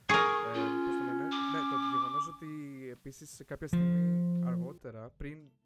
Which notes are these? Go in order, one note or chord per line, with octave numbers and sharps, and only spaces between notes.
G#4 A#4 C#6
C#4 F4
D6
F3